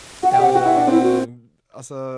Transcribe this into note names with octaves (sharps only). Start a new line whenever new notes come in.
F#4 F#5
G5
G4 F#5
F#4 G5
E4 F#5
D4
C4 E4
F#4